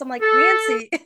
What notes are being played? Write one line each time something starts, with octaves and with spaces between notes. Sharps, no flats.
A4